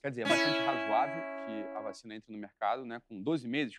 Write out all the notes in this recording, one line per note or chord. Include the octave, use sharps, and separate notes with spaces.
C#4 E4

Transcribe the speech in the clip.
Quer dizer, é bastante razoável que a vacina entre no mercado né, com 12 meses,